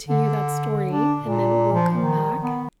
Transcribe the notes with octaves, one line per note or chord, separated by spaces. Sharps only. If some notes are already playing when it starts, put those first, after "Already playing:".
D3
D4
A#2
F3
D#3
B3